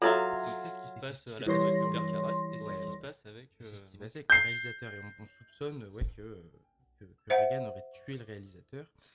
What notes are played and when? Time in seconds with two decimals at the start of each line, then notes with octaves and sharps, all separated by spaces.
0.02 F#3 F4 A4 E5 A#5
1.46 E3 G3 C#5 C6 A#6
4.30 G6 C7
7.30 C5 E5 F#5